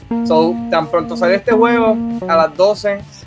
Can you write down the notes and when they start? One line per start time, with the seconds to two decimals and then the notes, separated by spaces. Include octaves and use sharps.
0.11 A#3
1.51 B3
1.86 A#3
2.22 F#3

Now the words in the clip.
So, tan pronto salió este juego, a las 12,